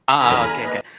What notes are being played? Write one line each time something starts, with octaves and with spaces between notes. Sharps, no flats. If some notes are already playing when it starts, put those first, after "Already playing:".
E2 D3 G#5 A#5 B5 F6
A#3 B4 D#5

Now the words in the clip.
آه okay okay.